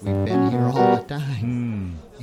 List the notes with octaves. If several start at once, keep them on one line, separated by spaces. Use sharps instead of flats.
G2
F#3 C#4
B2
G3 B3 F#4 A#4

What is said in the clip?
We've been here all the time hmm.